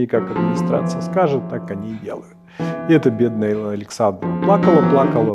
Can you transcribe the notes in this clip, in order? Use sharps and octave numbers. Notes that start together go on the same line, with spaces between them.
F#3
F3
F3
E3
E3
F3
F3
F#3
E3
D#3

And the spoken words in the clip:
И как администрация скажет, так они и делают. И эта бедная Александра плакала, плакала.